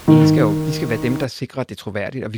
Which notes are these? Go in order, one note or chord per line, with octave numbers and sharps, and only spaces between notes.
D#3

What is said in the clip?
Mm. De, skal jo, de skal være dem, der sikrer, at det er troværdigt, og vi